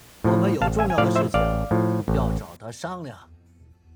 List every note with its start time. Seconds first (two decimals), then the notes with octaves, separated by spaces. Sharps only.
0.24 A2 F3
0.61 A1 F5 A5
0.79 E5 G#5
0.90 G#5
0.98 A2 D5 F5
1.01 F3
1.16 C5 E5
1.34 A1 D5 F5
1.71 A2 F3
2.08 A1